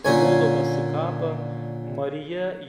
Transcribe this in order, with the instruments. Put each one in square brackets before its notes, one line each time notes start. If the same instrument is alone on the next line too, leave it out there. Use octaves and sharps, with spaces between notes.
[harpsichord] A#2 D3 C#4 G#5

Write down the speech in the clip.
paguldomas į kapą, Marija